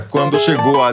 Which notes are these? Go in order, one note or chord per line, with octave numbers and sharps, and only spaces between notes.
F4 C5
G#4 E5
D5 A5
B5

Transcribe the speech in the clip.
quando chegou a